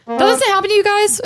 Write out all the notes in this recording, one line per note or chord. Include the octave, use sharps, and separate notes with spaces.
A#3
C4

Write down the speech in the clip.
Doesn't it happen to you guys?